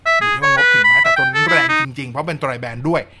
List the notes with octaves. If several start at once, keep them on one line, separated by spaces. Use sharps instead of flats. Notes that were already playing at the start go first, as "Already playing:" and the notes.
E5
G#4
C#5
B4
B5
E5
G5
A4
E4
D#4